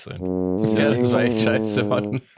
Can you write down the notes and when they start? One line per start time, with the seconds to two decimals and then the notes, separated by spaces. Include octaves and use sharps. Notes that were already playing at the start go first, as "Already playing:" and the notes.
0.21 F#2
0.58 A2
0.95 B2
1.33 A2
1.70 G#2